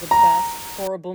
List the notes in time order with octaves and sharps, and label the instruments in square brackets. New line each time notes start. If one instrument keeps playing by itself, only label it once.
[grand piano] A#5